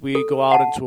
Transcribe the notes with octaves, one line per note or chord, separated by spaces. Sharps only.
A4
F#5 A5